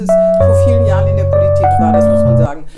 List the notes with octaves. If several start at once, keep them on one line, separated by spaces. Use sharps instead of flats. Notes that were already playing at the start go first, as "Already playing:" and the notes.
Already playing: F#3
E5
F#2 C#5
C#3
F#2 D5
F#5
A3
D5
B2